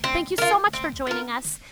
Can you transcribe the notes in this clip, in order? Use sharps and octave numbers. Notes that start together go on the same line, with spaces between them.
C4
F4 A#4
C4
F4 A#4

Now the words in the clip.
Thank you so much for joining us.